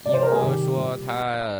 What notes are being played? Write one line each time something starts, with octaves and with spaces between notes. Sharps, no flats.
C3 G3 D5
C5
A#4
G#4
C3 D#3 G3 G4
A#2 G3